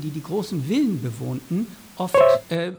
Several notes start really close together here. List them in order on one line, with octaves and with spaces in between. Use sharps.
C#5 C5 E5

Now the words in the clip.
die die großen Villen bewohnten, oft äh,